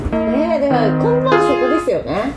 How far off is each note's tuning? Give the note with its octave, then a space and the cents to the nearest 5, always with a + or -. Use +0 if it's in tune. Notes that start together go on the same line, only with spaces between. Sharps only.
A#3 -45 E4 -20 D#5 +35
D#3 +0 C4 -30 D#5 +0
F4 -5 G#4 +0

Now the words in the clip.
ねえだから根本はそこですよね。